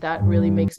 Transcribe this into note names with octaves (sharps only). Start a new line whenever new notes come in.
G2